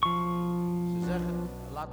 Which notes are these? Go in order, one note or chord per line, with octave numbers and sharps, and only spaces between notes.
F3 C#6